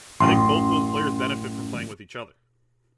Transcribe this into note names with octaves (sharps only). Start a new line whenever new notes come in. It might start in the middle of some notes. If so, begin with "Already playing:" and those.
A1 F#2 C6